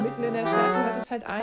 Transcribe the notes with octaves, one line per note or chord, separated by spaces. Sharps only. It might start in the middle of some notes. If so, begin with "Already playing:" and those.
Already playing: C#3 G4
E3
G4
F#3 G#4
A4
A3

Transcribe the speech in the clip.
mitten in der Stadt. Du hattest halt Klar.